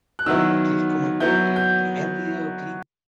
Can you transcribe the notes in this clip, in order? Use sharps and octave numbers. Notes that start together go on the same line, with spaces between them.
F#6
D#3 F#3 B3 E4 E6
F#3 B3 E4 G6
G6